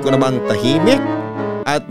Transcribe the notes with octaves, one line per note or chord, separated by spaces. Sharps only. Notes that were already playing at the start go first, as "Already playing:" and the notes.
Already playing: C#3
E5
G#3
C#5
A2 E4
D#4
C#4
A2
D#4
G#3 C#4